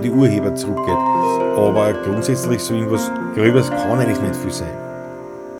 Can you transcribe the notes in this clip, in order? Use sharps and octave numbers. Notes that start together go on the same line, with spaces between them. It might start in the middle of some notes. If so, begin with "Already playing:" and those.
Already playing: C3 G3
C3
C3
C3
C6
C4 A#5
A#5
F3
A#4
F3 C5
F3 C5
D5
C5
F3 D5
C5
D5
F3
C5
F3 C5
C4
A#3
F3
D4 C5
D4 F5
D5
C3 C5
D5
F3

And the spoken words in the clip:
die Urheber zurückgeht. Aber grundsätzlich so irgendwas Gröbers kann eigentlich nicht viel sein.